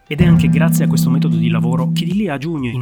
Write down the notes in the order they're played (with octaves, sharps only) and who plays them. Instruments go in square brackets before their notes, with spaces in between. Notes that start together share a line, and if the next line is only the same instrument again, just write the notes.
[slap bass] E3 G3 A#3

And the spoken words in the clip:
Ed è anche grazie a questo metodo di lavoro che di lì a giugno, in